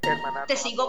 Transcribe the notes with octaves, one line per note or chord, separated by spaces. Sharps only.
A#5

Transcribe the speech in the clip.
hermanar. Te sigo